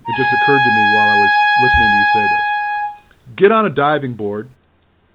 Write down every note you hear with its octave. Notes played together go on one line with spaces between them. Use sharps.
A#5
G#5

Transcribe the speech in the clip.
It just occurred to me while I was listening to you say this. Get on a diving board,